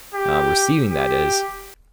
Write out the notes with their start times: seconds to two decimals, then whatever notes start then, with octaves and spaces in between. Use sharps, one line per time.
0.14 G4
0.91 G4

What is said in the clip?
uh, receiving. That is,